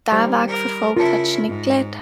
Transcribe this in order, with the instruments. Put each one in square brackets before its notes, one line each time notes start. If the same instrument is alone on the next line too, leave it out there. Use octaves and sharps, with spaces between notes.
[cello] D#3 [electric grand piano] G3 C5
[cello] A#4
[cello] C#3 E4 [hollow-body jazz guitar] F4 A5 [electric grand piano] A#4
[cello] G#2